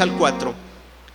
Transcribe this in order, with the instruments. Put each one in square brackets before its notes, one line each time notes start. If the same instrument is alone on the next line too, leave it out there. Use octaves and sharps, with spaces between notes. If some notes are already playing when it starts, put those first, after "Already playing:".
Already playing: [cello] F#3 [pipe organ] A#3 C4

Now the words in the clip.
al 4,